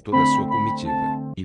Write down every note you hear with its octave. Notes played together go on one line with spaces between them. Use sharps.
D3 A3 C4 B5
B5
A5